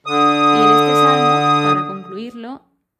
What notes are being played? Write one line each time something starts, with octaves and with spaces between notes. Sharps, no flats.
D3 D#6